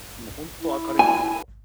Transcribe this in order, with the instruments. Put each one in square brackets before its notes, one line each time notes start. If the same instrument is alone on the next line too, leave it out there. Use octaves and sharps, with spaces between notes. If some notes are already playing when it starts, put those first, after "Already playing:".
[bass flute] E4
[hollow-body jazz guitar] G#5